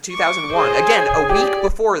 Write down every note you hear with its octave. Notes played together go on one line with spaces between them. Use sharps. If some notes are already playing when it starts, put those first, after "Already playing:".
C#6 D6
G#4 C5 C#5 D#5
G#5
G4 D5